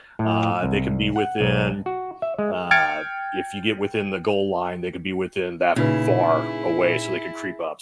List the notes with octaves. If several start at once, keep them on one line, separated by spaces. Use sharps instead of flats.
A2
C2
F#5
B1
F#4
E5
G#3
G5 F6 G#6 A6 C#7 D7
A#2 C#3 D#4 E4 F#4 G#4 B4